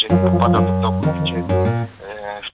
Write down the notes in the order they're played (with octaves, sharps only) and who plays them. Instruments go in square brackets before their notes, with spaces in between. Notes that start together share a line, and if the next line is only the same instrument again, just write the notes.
[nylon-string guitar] F#2 [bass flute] F3
[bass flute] F#3
F3
F3
[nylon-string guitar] F#2
[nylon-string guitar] F2 [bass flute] D#3
[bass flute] D#3
F3
[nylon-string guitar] F#2 [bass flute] F#3
[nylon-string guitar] A#2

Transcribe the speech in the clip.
że nie popada to całkowicie y, w